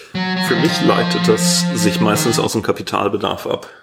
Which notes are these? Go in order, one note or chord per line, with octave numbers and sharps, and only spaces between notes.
F#3
F#3
F3
D#3
F3
D#3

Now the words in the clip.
Für mich leitet das sich meistens aus dem Kapitalbedarf ab.